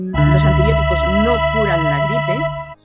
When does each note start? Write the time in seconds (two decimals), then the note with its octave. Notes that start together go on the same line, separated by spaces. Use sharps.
0.14 C#2 D3 E5 B5